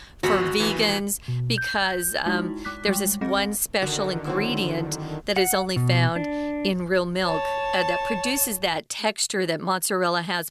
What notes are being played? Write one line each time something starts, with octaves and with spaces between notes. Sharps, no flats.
G#1 E2 F#4 B5
D#2 E3
B2
G6
G#3 D#4 E4 F#4
G#3 D6 F#6 B6
G3 G#3 G5
C4 G#4 D#5 A#6
D3 D#3 F#4
F#3 C4 E4
F#5
B2
D4
C#5 A5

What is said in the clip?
for vegans because um, there's this one special ingredient that is only found in real milk uh, that produces that texture that mozzarella has.